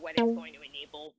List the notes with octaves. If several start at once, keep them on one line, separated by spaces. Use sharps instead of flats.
A#3